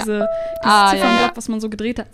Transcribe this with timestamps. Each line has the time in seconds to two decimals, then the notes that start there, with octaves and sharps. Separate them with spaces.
0.21 E5
1.01 F4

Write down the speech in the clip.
diese, dieses ah, Ziffernblatt, was man so gedreht hat.